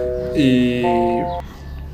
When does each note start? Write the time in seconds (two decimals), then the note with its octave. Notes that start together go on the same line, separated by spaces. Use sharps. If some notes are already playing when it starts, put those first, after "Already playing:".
Already playing: F#4 B4 D#5
0.83 C5 F5 A5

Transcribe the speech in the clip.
Y.